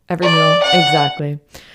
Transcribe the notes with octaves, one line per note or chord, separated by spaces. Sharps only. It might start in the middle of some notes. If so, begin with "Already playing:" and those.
D5
F#5